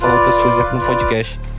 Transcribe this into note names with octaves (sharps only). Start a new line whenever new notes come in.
F4 B4 D5
F4 B4 D5